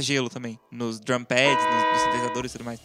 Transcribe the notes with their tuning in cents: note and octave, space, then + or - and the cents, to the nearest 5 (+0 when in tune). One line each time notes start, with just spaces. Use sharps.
D#4 +25 B4 +0